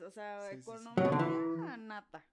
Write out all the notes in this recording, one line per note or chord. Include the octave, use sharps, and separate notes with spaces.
F#3
B2
D3
E3